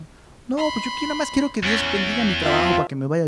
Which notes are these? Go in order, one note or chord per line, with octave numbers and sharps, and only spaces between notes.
B5 C6
E2 C#4
F3 C4 F4 E5